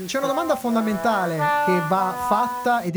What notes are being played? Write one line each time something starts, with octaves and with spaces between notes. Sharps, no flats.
C4
E3
D4
B3